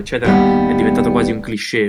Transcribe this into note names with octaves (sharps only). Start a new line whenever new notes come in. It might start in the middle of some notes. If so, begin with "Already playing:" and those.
D#2 G3 B3